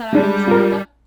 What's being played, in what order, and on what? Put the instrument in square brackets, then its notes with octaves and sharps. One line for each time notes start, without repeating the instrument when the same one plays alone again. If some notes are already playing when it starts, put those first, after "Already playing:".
[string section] G3 [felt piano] G#3 D4
[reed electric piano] F4 A#4